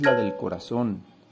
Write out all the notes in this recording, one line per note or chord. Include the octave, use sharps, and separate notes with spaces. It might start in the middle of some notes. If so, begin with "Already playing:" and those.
B4 C#5 A5 F6 G#6 A#6